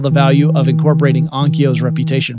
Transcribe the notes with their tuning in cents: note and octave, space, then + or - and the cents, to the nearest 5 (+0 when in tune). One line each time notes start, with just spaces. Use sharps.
D#3 +40
D#3 +45